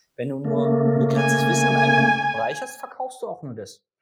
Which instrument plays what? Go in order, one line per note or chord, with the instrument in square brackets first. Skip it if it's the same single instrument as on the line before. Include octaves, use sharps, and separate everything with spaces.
[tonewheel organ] C#3 A3 A#3
[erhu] G#5